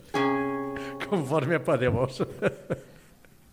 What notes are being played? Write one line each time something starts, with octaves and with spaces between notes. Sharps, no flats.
C3 C#4 G#4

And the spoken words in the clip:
Conforme podemos.